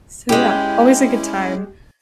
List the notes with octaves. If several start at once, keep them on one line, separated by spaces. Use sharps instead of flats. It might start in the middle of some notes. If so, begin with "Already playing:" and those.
G#3 C#4 E4 G4